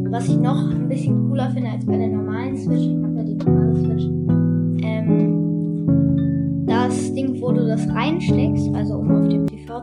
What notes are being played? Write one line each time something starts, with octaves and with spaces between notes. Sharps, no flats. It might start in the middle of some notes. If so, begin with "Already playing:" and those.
Already playing: B2 F#3 C#4 F#4
C#3 E3 A3 D4
B2 G#3 B3
G#2 G#3 C#4 F#4
E3 B3 D4
F#2 C#3 E3 B3 F#4
G#2 E3 B3
E3 G#3 D4 G#4
F#2 C#3 E3 A3 C#4
G#2 G#3 B3 D4 F#4
D3 F#3 A3 D4
F#2 C#3 G#3 D4 G#4
E3 G#3 C#4 G#4